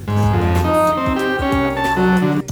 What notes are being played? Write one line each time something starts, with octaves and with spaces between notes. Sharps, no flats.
G#2
F2
D#4
C4
G4
C#4
A5
F#3
D3